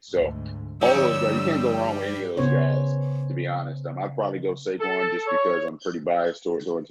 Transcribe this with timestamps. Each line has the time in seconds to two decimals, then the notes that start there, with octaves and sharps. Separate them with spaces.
0.11 D2 G#2
0.81 G2 D3 F3 G3 D#4 C#5 E6
2.37 C#3 B3 C#4 C5 C#5
4.80 A4
5.27 C#5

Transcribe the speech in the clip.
So all those guys, you can't go wrong with any of those guys. To be honest, um, I'd probably go Saquon just because I'm pretty biased towards towards